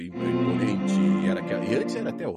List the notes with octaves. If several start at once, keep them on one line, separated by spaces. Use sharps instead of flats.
B2 F#3 A3 C4 F4
D3 G3 C4 F4
C#3 F3 A#3 D4 F4
C#3